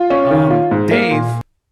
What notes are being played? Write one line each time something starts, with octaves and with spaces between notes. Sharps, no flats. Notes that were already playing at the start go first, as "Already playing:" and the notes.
Already playing: F4
C#4
D#3
F4
G#2
A#3
A#2